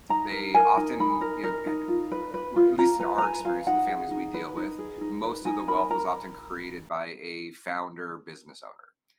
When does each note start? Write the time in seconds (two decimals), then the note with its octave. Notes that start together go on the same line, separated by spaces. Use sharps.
0.09 D#4 A#5
0.32 A#4
0.54 A#4 G#5
0.77 D#4
1.00 D#4 B5
1.21 A#4
1.44 A#4
1.66 D#4
1.88 F4
2.12 B4
2.34 B4
2.56 F4
2.78 F4 A#5
2.99 B4 A#5
3.18 A#5
3.22 B4 G#5
3.45 F4 F5
3.67 D#4 F#5
3.89 G#4
4.11 D#4
4.34 B4
4.57 D#4
4.78 G#4
5.01 D#4
5.23 B4
5.45 D#4 G#5
5.68 A#4 B5
5.90 A#4 A#5